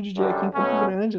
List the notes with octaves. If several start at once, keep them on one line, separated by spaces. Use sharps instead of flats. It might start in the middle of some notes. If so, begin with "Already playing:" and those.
F#2 D3 G3
B2 F#3 A3 C#4